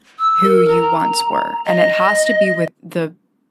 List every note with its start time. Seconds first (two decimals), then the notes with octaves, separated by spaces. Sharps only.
0.19 E6
0.43 A#4
0.68 A#5
1.67 D#5